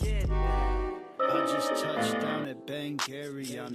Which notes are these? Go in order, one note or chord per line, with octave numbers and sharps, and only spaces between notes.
D#4 F#4 G4
C#4 D#4 C5 D5 D#5 D#6 E6
A2 G#3 B3 F5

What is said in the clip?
Get that. I just touched down at Ben Gurion.